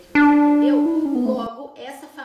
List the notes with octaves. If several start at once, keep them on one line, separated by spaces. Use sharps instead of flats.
D4
E4
D#4
C#4
B3
A3